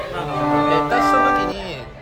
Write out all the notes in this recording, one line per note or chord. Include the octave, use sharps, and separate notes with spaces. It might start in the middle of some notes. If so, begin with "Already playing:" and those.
D3 A4
G4
D4
A4
D3
A4
D3 G4
B3